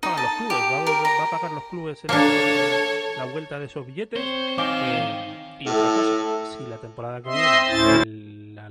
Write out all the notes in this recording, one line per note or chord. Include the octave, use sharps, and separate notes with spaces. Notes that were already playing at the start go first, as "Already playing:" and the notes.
D#4
A5
G4
A#4
A#5
A#3 D4 A4 C#5
C4 C5 C#5
D#3 D#4 F5 G#5 D6
A2 A4
C4 D#5 E5 C6
D2 A2 C#4 E4 C5 A6